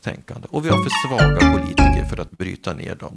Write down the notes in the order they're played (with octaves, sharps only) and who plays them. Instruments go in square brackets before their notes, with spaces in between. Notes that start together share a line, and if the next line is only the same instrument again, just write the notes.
[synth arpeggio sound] G#2 F#3 C#6
A5 A#5 C#6
G1 D3 D5 F6
D#2 C#4 D6 A6 C7
G1 D2 C#4 G#5 D7 E7